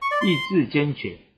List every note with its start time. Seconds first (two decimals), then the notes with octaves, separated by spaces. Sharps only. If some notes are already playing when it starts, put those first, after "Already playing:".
0.02 C#6
0.11 D5
0.21 C6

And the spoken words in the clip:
意志坚决。